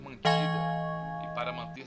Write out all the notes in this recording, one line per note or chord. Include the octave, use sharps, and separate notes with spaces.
E3 D#5 F5 G#5 C#6 G#6